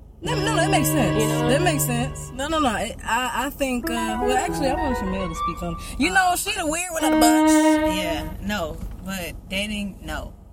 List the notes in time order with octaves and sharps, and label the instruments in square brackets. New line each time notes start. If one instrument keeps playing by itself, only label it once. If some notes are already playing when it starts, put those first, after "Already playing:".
[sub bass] D3 [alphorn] D#4 [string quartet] G4 C#5 B5
[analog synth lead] E4
B5
F#5
G#4
G5
E3
F#4
A#5
B4
C5
C#6
D6
[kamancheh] D#4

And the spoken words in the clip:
No, no, that makes sense. You know? that makes sense. No, no, no. I, I think. Uh, well, actually, I want Shamel to speak on. You know, she the weird one of the bunch. Yeah, no, but dating, no.